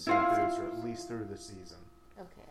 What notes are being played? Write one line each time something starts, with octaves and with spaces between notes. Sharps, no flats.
E4 F4 F5